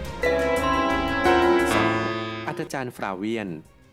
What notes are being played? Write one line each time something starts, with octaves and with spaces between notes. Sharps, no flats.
C4 C#4 E4 B4 E5 B6
C6
F4 A#4 C5 F#5
A2